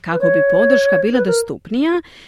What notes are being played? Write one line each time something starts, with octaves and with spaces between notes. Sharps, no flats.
B4
C#5
B4
A#4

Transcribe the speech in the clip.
kako bi podrška bila dostupnija